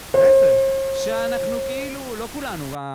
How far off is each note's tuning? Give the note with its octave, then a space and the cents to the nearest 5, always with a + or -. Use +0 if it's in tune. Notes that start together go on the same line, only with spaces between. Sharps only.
C5 +45